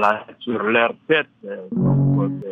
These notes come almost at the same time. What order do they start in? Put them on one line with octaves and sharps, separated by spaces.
A#3 F#3 C#3 C#4